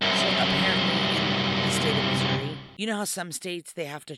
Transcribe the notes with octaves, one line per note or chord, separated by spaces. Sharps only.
C2 F#2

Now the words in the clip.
So apparently in the state of Missouri, you know how some states they have to